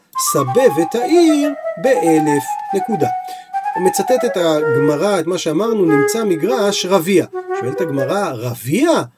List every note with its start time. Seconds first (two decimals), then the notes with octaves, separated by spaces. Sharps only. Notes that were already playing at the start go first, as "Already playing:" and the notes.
0.15 C6
0.27 D6
0.37 C#6
0.47 G5
0.58 G#5
0.68 G#5
0.79 G5
1.00 F#5
1.15 F5
1.28 E5
1.42 D#5
1.63 E5
1.84 G5
1.95 G#5
2.06 G5
2.16 G5
2.27 A5
2.47 G#5
2.69 G5
2.79 F#5
2.91 G5
3.01 F#5
3.53 G5
3.64 G#5
3.74 A5
3.84 G#5
3.96 G5
4.06 F#5
4.17 E5
4.27 C#5
4.38 B4
4.59 A#4
5.64 A4
5.86 G#4
6.49 G4
6.62 G#4
7.33 F#4
7.48 F#4
7.55 G4
7.76 B4
7.97 C#5